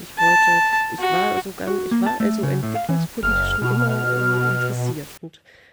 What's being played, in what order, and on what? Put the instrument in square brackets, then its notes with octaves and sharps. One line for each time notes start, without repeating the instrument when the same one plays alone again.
[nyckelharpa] A5
F#4
[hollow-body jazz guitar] F#4
A#3
A5
A3
C#3
A2
F5
E3
[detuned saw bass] F#1 [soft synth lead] F6
[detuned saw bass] B2